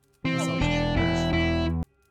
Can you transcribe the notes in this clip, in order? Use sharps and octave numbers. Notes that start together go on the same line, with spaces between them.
E3 C4
E1 D4
E1 E4
E2 E4